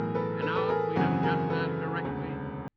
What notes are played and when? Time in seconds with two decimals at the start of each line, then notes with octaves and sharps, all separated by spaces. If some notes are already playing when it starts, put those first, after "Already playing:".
Already playing: B1 A2 E3 G#4 A#4
0.15 A4 B4
0.42 A4 B4
0.55 A4 B4
0.69 G#4 A#4
0.96 G#1 F#2 C#3 E3 F#4 G#4
1.23 G#4 A#4
1.50 A4 B4
2.04 E1 D2 C#3